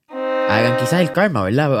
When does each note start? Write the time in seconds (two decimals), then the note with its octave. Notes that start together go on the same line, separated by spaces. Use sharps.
0.14 C4 D#4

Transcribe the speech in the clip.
hagan quizás el karma, ¿verdad?